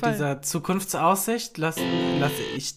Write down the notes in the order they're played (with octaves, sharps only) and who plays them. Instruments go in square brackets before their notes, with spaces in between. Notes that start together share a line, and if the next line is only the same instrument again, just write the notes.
[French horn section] C3 F3 C4 [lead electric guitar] A4 B4